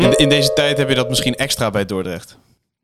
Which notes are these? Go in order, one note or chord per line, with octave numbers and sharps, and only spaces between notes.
A4 C5 C#5 D#5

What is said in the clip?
In, in deze tijd heb je dat misschien extra bij Dordrecht.